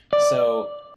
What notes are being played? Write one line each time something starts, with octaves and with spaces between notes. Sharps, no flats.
D5